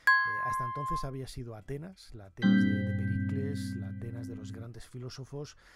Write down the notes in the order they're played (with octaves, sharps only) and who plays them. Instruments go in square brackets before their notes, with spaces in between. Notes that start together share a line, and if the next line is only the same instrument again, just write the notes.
[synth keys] C6 [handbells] G#6
[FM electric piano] G2 A#2 C4 G6 B6